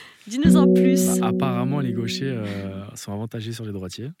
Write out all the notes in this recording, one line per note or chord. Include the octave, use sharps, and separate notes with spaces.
F#3 B3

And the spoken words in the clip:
dis-nous en plus. Bah, apparemment, les gauchers sont avantagés sur les droitiers.